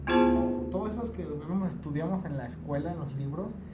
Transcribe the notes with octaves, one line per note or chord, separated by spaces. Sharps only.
B3 E4 F4 G#4 C5 A5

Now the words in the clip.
o todos esos que estudiamos en la escuela, en los libros,